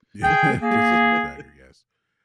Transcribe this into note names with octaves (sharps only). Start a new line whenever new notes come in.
G#4 G5
A#3 G#4